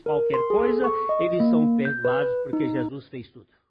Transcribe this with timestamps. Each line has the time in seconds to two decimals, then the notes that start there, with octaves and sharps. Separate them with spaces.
0.06 A#4
0.34 C6
0.50 G#4
0.63 A4
0.84 C#6
1.09 D#5
1.40 A#3
1.85 G6
2.05 B4
2.53 D#4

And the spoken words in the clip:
qualquer coisa, eles são perdoados porque Jesus fez tudo.